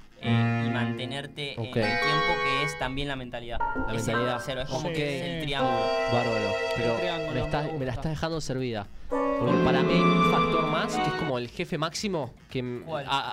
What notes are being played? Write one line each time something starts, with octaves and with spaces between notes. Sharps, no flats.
A#2 F4
A#3 B4 F5 G#5 G6 A#6 C#7
G#4 C#6
A5 A#5 F6
C4
D5 C6 E6 G6
C4 A#4 E5
C#4 B4 D5 A5
E2 F3 G#3 A3 D4 F#4 C5
F3 C#4 C5 D6
A4 B4
D#4 F#4 F#5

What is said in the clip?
eh, y mantenerte en el tiempo, que es también la mentalidad. La Es mentalidad. El tercero, es como que es el triángulo. Bárbaro. Pero triángulo me, estás- me, la estás dejando servida. Porque para mí hay un factor más que es como el jefe máximo que a,